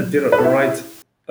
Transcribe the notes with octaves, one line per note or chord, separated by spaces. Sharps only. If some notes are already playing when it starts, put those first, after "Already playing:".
B4
A4
E4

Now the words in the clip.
دير write